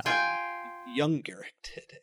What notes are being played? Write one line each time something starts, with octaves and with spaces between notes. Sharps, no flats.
F4 G5 G#5